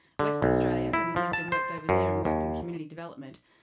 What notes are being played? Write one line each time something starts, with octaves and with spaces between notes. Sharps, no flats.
D3
B1
E4
F3
A5
C5
F#2
D#2